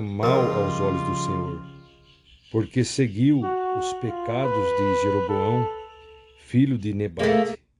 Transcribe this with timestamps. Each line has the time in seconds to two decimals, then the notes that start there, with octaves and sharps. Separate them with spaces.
0.23 C#3 F3 G3 G#3 F4 A#4
3.42 F#4
4.07 F4
4.43 B4
5.29 A4
7.19 A3 A#3 G#4